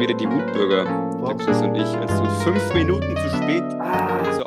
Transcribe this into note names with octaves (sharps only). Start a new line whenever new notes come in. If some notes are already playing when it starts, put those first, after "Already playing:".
Already playing: A#2 G3 C4 A4 B4 C5
A2 F#3 A#3 C#4
A#4
B4
C5
C#5
B4
A2 F3 A#3 C#4 A4
A4
A#2 G3 A#3 D4 G#4
E4
F4
G2 E3 G#3 F4
F4
A#4
B4
F2 D3 F#3 C#5
D5
D#5
D3 F#3 B3 D4 E5
D#5
E5
F#2 D3 F3 A#3 C#4 D#5
A#4
G4
G#4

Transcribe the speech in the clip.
wieder die Wutbürger, der Boah. Chris und ich, als du fünf Minuten zu spät Ah, zur